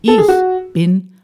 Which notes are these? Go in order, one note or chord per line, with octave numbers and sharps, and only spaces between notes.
A4
G#4
F#4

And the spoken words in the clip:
ich bin